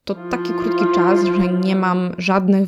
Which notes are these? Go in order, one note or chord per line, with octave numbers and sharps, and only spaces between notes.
F3 E4 F4